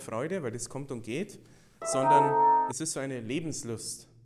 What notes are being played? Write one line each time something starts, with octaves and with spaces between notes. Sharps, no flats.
E5
C4
D#4
A4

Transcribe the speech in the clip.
Freude, weil das kommt und geht, sondern es ist so eine Lebenslust,